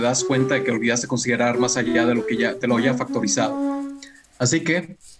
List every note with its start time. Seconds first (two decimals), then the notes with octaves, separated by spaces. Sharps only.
0.19 F#4
0.31 G4
1.54 F#4
1.84 E4
2.16 A4
2.36 G4
2.69 A3
2.77 B3
3.07 C#4
3.38 C#4